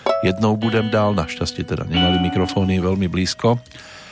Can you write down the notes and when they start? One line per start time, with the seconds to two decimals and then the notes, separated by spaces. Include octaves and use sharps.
0.06 C#5 E5
0.63 B3
1.94 C#4 D4 F#5